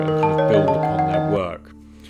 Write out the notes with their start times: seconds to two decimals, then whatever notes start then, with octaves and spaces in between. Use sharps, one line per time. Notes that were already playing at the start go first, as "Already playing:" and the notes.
Already playing: D#3
0.08 A#4
0.23 A5
0.38 C#5
0.53 D#3 D#5
0.64 C#3 A5
0.74 D#3
0.83 F#5
0.99 F#5
1.14 D#5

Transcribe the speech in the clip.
and kind of build upon their work.